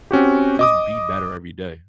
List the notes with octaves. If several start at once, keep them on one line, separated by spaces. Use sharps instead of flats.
C4 C#4 F#4 G4
D#5 D6 D#6